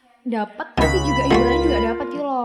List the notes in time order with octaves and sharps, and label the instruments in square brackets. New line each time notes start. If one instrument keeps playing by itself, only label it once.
[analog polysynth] C#2 B5 [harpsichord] B2 D#3
[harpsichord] D3 G3 F#4 [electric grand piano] F4 A#4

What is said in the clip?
dapat tapi juga hiburannya juga dapat gitu loh.